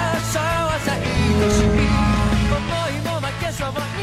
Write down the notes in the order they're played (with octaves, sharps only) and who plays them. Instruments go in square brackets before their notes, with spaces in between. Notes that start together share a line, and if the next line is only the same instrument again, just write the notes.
[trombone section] A1 E2 G2
[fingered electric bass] E2 C3 A3 [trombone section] G#3
[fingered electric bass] A#1 E2 A2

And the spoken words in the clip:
そうはさ愛しい思いも負けそうに